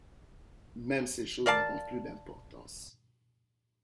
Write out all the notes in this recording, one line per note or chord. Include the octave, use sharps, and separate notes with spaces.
A#4 D5 F5 A5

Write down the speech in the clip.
même ces choses n'auront plus d'importance.